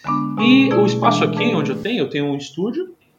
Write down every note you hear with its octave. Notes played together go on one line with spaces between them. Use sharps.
D3 G#3 B3 D4
B2 G#3 C#4 G#4 B4
B2 A3 E4 G#4 D5
E3 G#3 D4
A3 D4 G#4 B4 D5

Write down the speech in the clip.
E o espaço aqui, onde eu tenho, eu tenho um estúdio